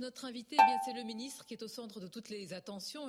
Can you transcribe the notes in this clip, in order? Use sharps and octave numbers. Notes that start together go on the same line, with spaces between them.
G5 A5